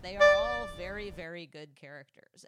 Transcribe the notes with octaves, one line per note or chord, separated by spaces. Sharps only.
D5